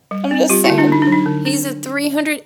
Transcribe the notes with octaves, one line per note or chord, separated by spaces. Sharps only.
G3
C4
G3 F4 G4
E4 F#4
D3
D4 E4
D3 D#4
D4
F#3
D#4
D3
D4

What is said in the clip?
I'm just saying. He's a 300.